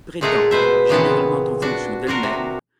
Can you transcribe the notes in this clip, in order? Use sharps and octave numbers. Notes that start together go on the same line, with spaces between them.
A#2 G#3 A3 G#4 F#5 A#5
B2 B4 C5 E5
A#2 C#3 E3 B3 C4 A5
D4 F#4
D4 F4 F#4 A#4
C3